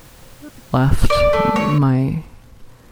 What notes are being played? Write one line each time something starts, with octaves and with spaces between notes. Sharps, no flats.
D5
A3
C#5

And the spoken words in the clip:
left my